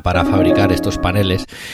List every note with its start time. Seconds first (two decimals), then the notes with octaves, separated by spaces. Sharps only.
0.14 F2 C#4 C#5
0.26 D#4 D#5
0.38 C#3 F3 C#4 D#4 D#5
0.50 C#4 C#5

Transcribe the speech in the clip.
para fabricar estos paneles.